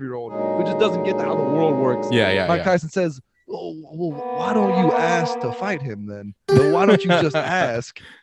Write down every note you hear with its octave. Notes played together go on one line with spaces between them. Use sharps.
A#2 D3 F#3 G#3 D#4 G#4
A#3 B3
G4